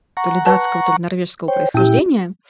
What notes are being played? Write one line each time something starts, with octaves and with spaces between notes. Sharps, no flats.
F#5 A#5 C#6
B4 A5
C5 C#5 G5
A#2 C#4 E4 G4 G5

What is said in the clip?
то ли датского, то ли норвежского происхождения.